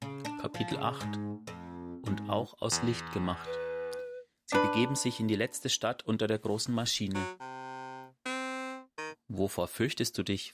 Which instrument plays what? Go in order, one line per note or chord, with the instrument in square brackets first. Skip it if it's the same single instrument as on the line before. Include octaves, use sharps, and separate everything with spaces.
[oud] C#3
D4
F3
C#3
G#2
F2
G#2
[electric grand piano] E2
[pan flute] B4
[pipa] D4 B4
[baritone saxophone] F#3
C3
C4
D#3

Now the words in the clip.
Kapitel 8. Und auch aus Licht gemacht. Sie begeben sich in die letzte Stadt unter der großen Maschine. Wovor fürchtest du dich?